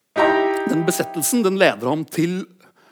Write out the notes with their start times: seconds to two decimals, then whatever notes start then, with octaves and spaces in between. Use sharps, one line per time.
0.16 D#4 E4 G4 G5 A#5